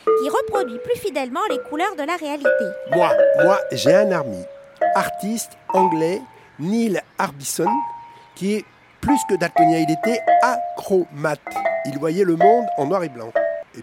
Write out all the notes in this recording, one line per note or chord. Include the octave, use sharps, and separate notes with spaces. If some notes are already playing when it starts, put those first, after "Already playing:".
A4
B4
B4
C5 D5
E5
D#5
D5
C#5 D#5
C5 D5
C#5 D#5
D#5 F5
A#5
G5 A5
G#5 A#5
G5 A5
F5 G5
E5 F#5
D#5 F5
F#5
G5
E5 F#5
D#5 F5
D5 E5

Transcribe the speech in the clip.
qui reproduit plus fidèlement les couleurs de la réalité. Moi, moi, j'ai un ami, artiste anglais, Neil Harbison, qui est plus que daltonien, il était acromate. Il voyait le monde en noir et blanc. Eh